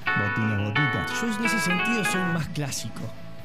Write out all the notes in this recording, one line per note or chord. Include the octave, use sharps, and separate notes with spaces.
C#3 F#4 A4
B3
C#3
C#3
C#3 F#4 A4
E2
B3
B3
E3 E4
A2
G#4
G#3 F#4
A2
G#4
E3 F#4